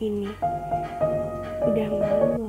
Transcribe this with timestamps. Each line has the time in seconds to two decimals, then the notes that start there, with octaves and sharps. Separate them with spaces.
0.42 F5
0.71 F5
1.01 D#5
1.62 D5
1.91 D5
2.01 D#5
2.10 D5
2.21 C#5